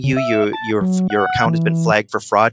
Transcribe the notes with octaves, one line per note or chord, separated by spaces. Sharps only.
C#3
E5
A5
F#3
F#5
E3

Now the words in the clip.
you your your your account has been flagged for fraud.